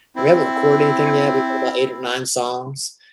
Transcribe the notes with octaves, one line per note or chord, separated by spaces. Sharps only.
C4 E4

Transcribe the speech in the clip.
We haven't recorded anything yet. We've got about eight or nine songs,